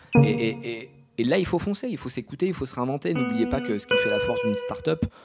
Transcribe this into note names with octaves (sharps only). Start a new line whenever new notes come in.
C#3 A#3 D#7
B3
B4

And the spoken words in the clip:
Et, là, il faut foncer, il faut s'écouter, il faut se réinventer. N'oubliez pas que ce qui fait la force d'une startup,